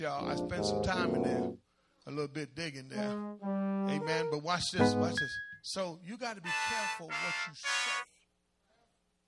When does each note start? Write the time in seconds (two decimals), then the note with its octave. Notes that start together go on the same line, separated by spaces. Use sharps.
0.18 A#1 F2 G#2 F3 D4
0.54 D#2 G#2
0.93 F#2 A#2 A3 B3
2.94 G#3
3.42 G3
4.01 A#4
4.78 G#2 G#3 B3 B4
5.17 G#6
6.45 A3 D4 B4 A5
7.09 A3 A#3 D4 F4 A4 F5
7.65 B3 D4 F4 C#5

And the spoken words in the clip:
y'all. I spent some time in there, a little bit digging there. Amen. But watch this. Watch this. So you got to be careful what you say.